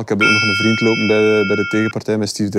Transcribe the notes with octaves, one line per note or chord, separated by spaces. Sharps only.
F6 C#7 D7 E7